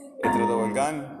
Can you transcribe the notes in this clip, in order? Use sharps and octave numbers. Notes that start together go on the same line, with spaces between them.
G#2 F4 A#5 A6